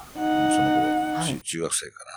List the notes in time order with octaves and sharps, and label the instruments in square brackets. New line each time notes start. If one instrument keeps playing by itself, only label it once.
[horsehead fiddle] D#4 F#5